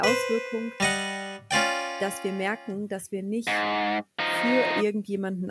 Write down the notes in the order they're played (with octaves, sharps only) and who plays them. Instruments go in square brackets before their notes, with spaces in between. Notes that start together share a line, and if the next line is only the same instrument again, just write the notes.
[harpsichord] B4 C5
G3 D#5 F#5
C#4 F4 D5 G5
[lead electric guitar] G#2
F3 D#4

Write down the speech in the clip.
Auswirkung, dass wir merken, dass wir nicht für irgendjemanden